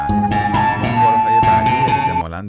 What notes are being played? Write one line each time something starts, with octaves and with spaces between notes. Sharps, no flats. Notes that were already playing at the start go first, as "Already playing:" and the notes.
Already playing: G#5
G#2
G#2
G#2 A5 B5
A#2
A2
B2
C#3